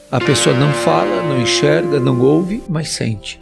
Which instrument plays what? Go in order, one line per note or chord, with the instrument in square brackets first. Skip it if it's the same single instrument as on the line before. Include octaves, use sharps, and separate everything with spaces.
[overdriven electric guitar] F4 D5